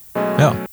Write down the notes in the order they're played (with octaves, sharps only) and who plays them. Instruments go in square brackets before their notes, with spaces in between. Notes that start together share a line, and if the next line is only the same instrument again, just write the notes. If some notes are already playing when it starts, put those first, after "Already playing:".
[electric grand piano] B2 F#3 A3 C#4 [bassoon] G#3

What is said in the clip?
Ja.